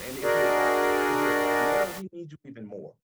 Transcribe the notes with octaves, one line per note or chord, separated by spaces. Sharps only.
D4 F#4 G#4 A#4 D5 D#5